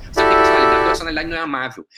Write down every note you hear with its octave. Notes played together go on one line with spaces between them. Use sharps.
E4 F#4 G4 A4 D5 E5